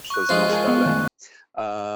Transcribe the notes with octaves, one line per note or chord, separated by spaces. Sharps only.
C#6 F#6
G#3 F4 C5
G#4 A#4 G#5
B3
D#3 A3